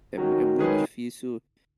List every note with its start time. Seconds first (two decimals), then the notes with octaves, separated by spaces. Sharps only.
0.18 D#3 F#3 C#4 F#4
0.58 D#3 G#3 C#4 G#4 B4